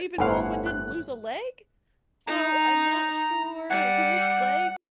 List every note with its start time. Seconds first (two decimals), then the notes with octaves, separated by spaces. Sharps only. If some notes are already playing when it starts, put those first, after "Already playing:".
0.18 G1 A2 C5 F5 F#5 G#5
0.66 F#6
2.27 D#4 A#5
3.70 G3 F#5